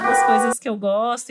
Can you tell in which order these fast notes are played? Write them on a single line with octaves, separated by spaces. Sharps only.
F#4 G4 B4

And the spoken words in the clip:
das coisas que eu gosto.